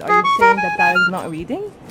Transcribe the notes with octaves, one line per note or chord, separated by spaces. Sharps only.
G#4
C#6
A#4
G#5
G#5
F6